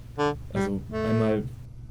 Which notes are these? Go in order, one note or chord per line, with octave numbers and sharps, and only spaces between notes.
D3
G3
A3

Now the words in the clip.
also einmal